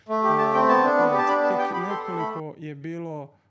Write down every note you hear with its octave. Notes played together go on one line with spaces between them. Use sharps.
A3
G4
A3 A5
C4 G5
B3 A5
D4
B3
G4 A5
D4 B5
B3 A5
G4 G5
G4 B5
A4 C6
A4
A3 B5